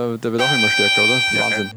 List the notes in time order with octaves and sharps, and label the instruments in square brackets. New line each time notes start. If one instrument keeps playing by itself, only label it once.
[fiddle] G5